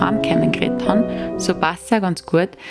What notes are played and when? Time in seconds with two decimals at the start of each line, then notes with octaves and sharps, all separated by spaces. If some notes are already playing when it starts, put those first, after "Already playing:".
Already playing: C#3 E5
0.17 E4
0.39 F#3
0.63 B3
0.86 F#3 D#5
1.10 E4
1.33 F#3